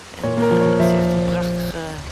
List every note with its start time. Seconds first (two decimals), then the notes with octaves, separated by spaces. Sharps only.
0.23 A#2 C#5
0.37 A#3
0.42 A#4
0.51 F3
0.61 F3 C#5
0.79 F3 E5